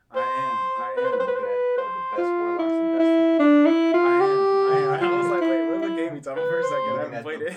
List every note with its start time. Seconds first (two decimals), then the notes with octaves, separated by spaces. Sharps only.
0.16 C5
0.97 B4
1.05 C5
1.12 B4
1.20 C5
1.27 B4
1.35 C5
1.43 B4
1.78 C5
2.18 F4
2.59 E4
2.99 E4
3.39 D4
3.66 E4
3.94 F4
4.20 G4
5.01 F4
5.41 E4
5.82 E4
6.36 B4
6.63 C5